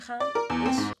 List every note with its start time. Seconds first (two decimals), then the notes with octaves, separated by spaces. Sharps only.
0.20 D5
0.35 A#4
0.50 E2
0.66 C4
0.78 G#2